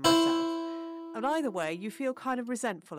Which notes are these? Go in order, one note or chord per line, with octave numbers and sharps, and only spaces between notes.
E4 C5